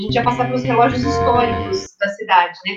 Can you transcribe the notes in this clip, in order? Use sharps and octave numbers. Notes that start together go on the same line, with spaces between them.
C3
A#2
C3
C3
G2
F2 A#4 F5 C6
F2
G#2
G2
F2
G2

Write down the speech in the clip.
gente ia passar pelos relógios históricos da cidade, né?